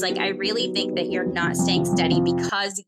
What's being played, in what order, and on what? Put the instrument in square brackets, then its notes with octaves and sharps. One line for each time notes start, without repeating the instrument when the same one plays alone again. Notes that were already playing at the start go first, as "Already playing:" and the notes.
Already playing: [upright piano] F#3
B3 D#4 G4
F#3
B3 D#4 G4
F#3
B3 D#4 G4
F#3
B3 D#4 G4
F2
C3 F3
F2
C3 F3
F2
C3 F3